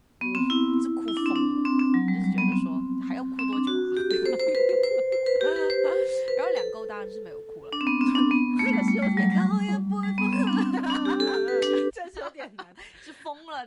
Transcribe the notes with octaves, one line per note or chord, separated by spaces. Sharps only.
B3
C4
E4
E4
D4
C4
D4
C4
C4
F#3
G3
G3
B3
C4
C4
D4
F#4
G4
A4
C5
C5
B4
B4
C5
C5
B4
G4
B4
C5
B4
B4
A4
D4
C4
B3
C4
D4
B3
A3
G3
A3
G3
F#3
G3
G3
B3
C4
D4
C4
D4
G4
A4
G4
A4
B4
D4